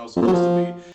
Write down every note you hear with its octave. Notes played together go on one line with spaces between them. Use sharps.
F2
A#2
F#3
F3